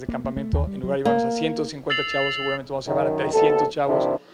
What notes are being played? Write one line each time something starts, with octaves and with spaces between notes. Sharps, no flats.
A#3
A#3
A3
D#2
G3
F#3
A#3
E6 A6 C7 F7 F#7
F#2 D#3
G#1 D#2 B2 A4
G2 C3 D#3 F3 D4 E4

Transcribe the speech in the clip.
de campamento, en lugar de llevarnos a 150 chavos, seguramente vamos a llevar a 300 chavos.